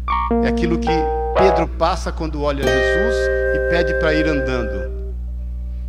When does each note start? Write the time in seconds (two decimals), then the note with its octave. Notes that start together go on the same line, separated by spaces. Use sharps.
0.08 A#5 C#6 D6
0.31 A#3
0.87 A#4 G5
1.36 B4 C#5 D#5 E5 F#5 G#5
2.63 G4 C5 D#5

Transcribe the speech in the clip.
É aquilo que Pedro passa quando olha Jesus e pede para ir andando.